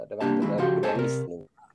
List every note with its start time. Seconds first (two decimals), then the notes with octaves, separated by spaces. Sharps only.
0.20 C2 C#3 A#3 D4 G4 A5
0.42 D#3 G#3 E4
0.58 C#3 F3 F#4 G4 F5 C6
0.83 A4 C5 C#5 D#5 G#5 A5
0.95 C3 A#4